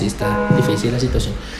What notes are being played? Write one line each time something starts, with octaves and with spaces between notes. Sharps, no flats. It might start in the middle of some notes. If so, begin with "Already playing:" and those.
G#3 B4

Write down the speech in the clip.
sí está difícil la situación.